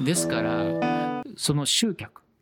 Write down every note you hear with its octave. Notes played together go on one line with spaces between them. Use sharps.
E2 E3 D5
D3 B3